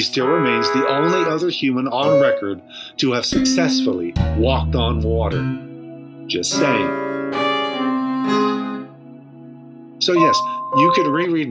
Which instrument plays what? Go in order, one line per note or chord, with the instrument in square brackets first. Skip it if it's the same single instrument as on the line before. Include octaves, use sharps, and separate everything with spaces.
[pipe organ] E3 G#4
[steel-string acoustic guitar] C#5
[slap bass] C4
D#2
C3
[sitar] C#3 G3
[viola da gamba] G#4 D5
C4
[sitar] G#3 G#4
[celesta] D#5 C6
C5 C6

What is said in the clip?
still remains the only other human on record to have successfully walked on water. Just saying. So, yes, you can reread